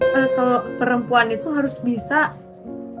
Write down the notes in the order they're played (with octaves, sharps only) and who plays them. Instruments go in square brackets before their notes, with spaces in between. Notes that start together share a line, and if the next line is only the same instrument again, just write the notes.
[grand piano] C5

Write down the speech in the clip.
uh, kalau perempuan itu harus bisa